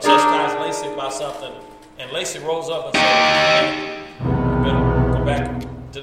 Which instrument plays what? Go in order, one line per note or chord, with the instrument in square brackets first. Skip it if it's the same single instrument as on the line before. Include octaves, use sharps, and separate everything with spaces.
[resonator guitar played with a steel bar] D4 D#4 G#4 A#4 D5
[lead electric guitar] D#4 G4
[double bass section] B1 E2 C3 D#3 B3